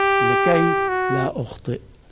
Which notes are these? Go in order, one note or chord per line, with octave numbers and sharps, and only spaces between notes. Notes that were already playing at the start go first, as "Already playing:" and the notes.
Already playing: G4
G4
F#4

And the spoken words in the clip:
لكي لا أخطئ